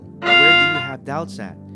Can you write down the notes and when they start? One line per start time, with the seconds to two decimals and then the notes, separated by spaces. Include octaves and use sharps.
0.23 F4 F5